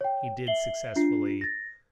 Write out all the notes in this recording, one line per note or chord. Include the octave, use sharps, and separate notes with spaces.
C#5 G5
E5 C7 F#7 G7
D4 F4 C7
A6 A#6